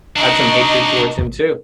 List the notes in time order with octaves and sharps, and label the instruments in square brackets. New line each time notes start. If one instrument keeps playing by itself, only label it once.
[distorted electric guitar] D4 F#4 [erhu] D#4